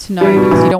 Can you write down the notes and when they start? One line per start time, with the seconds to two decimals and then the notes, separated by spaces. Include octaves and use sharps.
0.21 G3
0.36 B2
0.51 E3